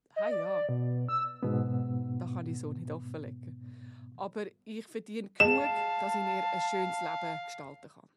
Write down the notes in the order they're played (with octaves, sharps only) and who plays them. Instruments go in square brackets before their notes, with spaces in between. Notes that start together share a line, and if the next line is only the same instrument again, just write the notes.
[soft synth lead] D#5
D5
B2
E6
[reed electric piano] G#2 B2 B3
[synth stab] G#3 [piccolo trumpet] F5 [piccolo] A5 [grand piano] E7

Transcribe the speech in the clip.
Ha ja, das kann ich so nicht offenlegen. Aber ich verdiene genug, dass ich mir ein schönes Leben gestalten kann.